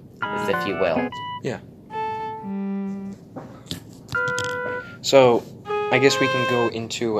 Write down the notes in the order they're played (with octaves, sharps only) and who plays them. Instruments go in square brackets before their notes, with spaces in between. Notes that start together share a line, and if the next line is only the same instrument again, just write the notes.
[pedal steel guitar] G#3 D#4 G#4 B5 F6
F3 D5 F#5 C6 F#6
D5 E5 F#5
B3 C4 G#4
B5
[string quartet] A4
G3
[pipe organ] B4 [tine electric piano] F6
[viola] G#4
C5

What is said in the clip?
as if you will. Yeah. So, I guess we can go into